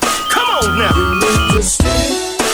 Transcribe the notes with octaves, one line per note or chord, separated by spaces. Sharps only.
D#6
G7
G7
F6
F6
D6
C#6
D#7
F6
F#7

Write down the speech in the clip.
Come on now. You need to stick